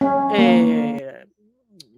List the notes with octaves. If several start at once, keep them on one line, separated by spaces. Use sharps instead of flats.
C#4
A#3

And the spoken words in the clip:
Eh,